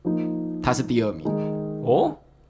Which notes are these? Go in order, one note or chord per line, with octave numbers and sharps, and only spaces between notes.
F3 A#3 D#4
D#3 G#3 D#4 G#4